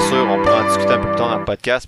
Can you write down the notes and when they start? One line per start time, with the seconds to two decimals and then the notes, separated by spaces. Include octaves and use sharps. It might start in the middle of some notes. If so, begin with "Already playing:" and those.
Already playing: G2 E3 G3 B4
0.46 D5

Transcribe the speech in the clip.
sûr, on pourra en discuter un peu plus tard dans le podcast,